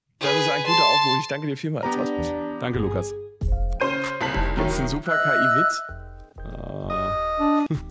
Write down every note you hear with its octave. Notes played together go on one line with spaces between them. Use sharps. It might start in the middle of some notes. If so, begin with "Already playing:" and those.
G#4 B4
A5 C6
B3 D4 G4 A#5
E2
G1 G#4
C#3 C5 G6 D#7
F#1 C2 A5 B6 F#7
A2 D#3 F#3
D#5 E5 E6 F#6
D#5
D4